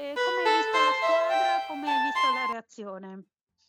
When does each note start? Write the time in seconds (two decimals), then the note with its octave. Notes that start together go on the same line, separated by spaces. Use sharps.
0.16 B4
0.45 A4
0.74 C5
1.02 E5
1.30 G5
1.87 A5
2.15 C6